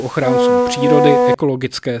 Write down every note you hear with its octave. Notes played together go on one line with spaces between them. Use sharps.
B3
B3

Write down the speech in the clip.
ochránců přírody ekologické